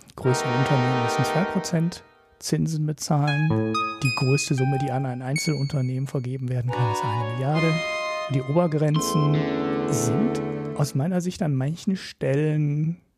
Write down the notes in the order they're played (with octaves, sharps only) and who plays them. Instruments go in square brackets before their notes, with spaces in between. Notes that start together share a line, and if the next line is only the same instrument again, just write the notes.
[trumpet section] A3 B3 D#4 G4 A#4
[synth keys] G#5
A2
D#6
D#7
G5
C#7
[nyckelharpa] D4 F#4 [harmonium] B4 G#5 A#5
[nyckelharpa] C#5
[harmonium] F4 D#5 [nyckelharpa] C6 D#6
[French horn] E2 [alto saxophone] A3 [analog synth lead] C#4 [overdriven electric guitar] C6
[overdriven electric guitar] D3